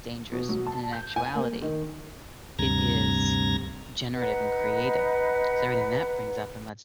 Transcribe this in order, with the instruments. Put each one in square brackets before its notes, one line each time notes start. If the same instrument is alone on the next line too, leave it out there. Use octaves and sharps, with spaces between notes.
[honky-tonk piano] B2
F#3
A5
G6
G#5
A#3
D#3
[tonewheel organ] D2 G2 C3 A#5 G#6 A#6
[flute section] D#4 B4 F#5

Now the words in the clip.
dangerous, and in actuality, it is generative and creative. So everything that brings up and lets